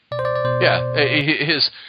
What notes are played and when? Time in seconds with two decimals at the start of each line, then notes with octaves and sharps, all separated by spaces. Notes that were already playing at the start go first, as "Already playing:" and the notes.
0.11 B2 D5
0.19 C5
0.25 D5
0.35 D5
0.44 B2 C5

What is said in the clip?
Yeah, eh, eh, his